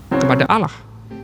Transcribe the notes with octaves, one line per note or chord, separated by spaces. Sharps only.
C#3 F#3 C4 F#4 C#5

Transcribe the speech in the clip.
kepada Allah.